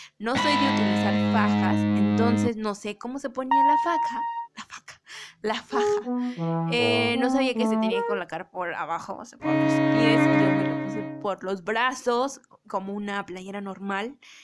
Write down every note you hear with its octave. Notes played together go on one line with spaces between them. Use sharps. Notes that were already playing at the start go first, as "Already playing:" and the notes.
G#2 B5
A#5
G#4
B3
E3
A2
C4
A3
A#4
C#3 D#4